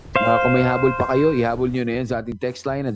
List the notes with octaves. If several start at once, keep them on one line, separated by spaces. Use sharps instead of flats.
C5 F5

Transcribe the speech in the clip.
Ah, kung may habol pa kayo, ihabol nyo na yan sa ating text line at